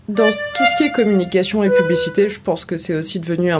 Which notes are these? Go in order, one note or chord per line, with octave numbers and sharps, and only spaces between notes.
D5
F5
B4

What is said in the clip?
dans tout ce qui est communication et publicité, je pense que c'est aussi devenu un